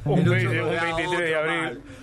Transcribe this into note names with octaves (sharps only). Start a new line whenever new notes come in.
D3
F3
A#2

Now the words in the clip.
Un, El ocho ve- un contra 23 de abril, mal.